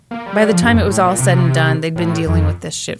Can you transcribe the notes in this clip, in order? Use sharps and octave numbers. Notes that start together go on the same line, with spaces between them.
A#3
G3
G3
F3
G2
F2
A2
A#2
C3
A2
F2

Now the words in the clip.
By the time it was all said and done, they'd been dealing with this shit